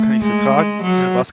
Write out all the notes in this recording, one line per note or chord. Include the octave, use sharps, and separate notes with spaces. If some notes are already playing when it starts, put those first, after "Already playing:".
Already playing: A3
G#3
F#3